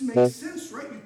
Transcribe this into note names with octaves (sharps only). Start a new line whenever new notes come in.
B2